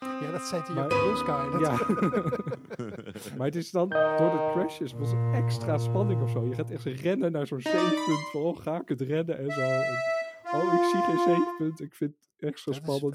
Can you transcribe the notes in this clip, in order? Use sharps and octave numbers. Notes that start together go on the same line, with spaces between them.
C4 D#6
D#2 B3 C#4 B4 B5 D#7
D#3 D#5 G6
A#2
A#2
D#4
D5
B5
C6
E5
F4